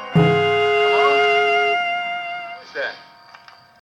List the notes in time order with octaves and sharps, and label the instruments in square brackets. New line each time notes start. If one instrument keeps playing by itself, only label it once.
[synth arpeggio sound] G#2 C#3 E3 [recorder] G#4 [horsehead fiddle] F5